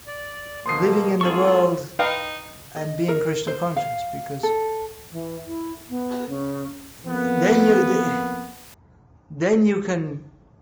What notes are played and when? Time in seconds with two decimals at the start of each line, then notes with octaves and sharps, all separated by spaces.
0.07 D5
0.66 B2 F3 A#3 C6 D#6 C7
1.21 F2 G#2 F4 G#4 A4 C#6
1.99 D#4 B4 F5 G5
2.76 D#5
3.08 A#4
3.47 C5
3.76 F5
4.43 A4
5.12 E3
5.47 E4
5.89 B3
6.29 C#3
7.07 F2 A#3 B3